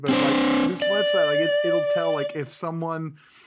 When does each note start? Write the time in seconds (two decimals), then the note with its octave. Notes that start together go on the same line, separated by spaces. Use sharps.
0.09 C4 D4 C5
0.82 D5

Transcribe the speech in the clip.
But like this website, like it, it'll tell like if someone